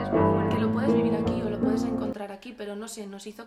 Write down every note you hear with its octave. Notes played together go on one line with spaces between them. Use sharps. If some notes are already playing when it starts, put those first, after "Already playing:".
Already playing: G1
G2 E3 A3 E4
A2
E3 A#3
A#1
A#2 F3 C4